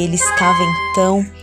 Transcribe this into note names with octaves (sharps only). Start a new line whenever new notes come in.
C5
G#4
G#5
C#5
C6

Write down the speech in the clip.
ele estava então